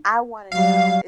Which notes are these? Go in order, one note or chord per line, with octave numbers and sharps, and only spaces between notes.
F#3 G3 F5